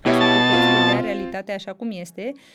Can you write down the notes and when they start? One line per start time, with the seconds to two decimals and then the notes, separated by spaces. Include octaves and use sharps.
0.06 B2 E4 G4 C#5
0.20 A5
0.53 C4 F4